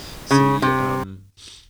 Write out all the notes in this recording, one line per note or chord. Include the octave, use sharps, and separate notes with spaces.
C#3
C3